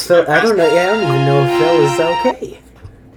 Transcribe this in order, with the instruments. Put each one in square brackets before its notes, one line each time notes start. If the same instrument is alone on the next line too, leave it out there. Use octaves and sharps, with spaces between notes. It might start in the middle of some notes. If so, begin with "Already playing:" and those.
[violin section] F5 A#5 F6
[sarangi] F4 [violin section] G#5
[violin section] G5 A#5 E6
A#5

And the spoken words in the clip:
Phil. I don't know. Yeah, I don't even know if Phil is okay.